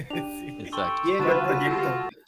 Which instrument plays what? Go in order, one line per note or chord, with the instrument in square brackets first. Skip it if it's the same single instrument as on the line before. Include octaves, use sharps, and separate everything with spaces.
[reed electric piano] D4 G4 [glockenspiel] D#7 F7
[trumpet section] A4 G5 [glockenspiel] C6 C#6 E6
[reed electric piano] D3 G3 [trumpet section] F4 B4 [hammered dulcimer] F#4 [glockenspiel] A5 A6 E7
[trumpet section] F4 A4 [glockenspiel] G6 A#6 E7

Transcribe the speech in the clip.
Sí. Exacto, ¿Quién ¿Cuál lo, va a proyecto? decidir?